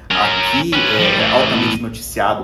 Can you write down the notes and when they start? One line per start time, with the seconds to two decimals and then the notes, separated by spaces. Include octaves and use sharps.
0.11 C#4 A#4
0.73 C#4 B4
0.99 F3 G3
1.19 A2 E3